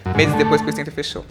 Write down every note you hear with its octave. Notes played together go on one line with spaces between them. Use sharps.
F#2
G#2
D3
A3